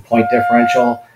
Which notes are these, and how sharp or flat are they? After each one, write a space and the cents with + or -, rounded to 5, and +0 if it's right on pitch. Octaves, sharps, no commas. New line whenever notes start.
F5 +25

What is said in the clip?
point differential.